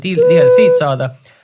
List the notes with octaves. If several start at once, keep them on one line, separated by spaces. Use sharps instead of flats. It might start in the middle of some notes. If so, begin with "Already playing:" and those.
A#4
B4